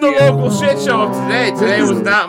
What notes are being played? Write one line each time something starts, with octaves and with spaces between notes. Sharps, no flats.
A2 C#3
B2
G#3
G#2 G3
C#3
C3 G3
B2
C3
B2
B2
A#2
A2